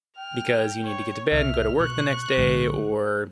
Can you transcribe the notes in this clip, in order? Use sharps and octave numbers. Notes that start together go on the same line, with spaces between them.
G5 F6
C#5
C2 C3 E5 F6
B2 C#6 F#6
B1 A2 D3 G#3